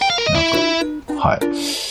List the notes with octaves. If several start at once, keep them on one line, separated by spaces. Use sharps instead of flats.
G5
F5
A#4
D#5
E4